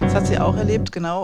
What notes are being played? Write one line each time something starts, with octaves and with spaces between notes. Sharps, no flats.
F#1 G2 C3 F#3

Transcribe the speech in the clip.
Das hat sie auch erlebt, genau.